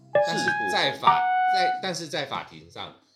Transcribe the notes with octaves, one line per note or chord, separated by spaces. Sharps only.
D5 G#5
G6
F#5 A#5 D6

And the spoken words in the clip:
但是在法在但是在法庭上。